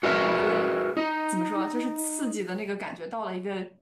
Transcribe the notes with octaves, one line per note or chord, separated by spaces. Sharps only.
F#4 G#4 A#4 B4 C#5 E5
D#4